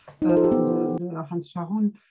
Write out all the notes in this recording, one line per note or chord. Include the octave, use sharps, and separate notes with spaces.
D#4
C5
A4
G4
B3